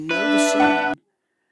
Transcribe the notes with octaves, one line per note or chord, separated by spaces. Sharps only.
D4 B4 E5
F#5 A5 F#6